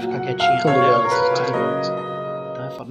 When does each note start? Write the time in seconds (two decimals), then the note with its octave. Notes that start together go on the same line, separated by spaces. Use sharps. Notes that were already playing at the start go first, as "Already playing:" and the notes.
Already playing: A#2 F#3 A#3 F#5
0.11 F#5
0.40 F5
0.67 C#5
1.04 A#4
1.11 B4
1.53 C#3 F#3 A#3 D#5
1.97 D#5